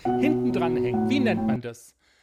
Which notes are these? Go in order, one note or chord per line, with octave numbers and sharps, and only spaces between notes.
B2 F#5
F#3
A2 F#5
A2 G5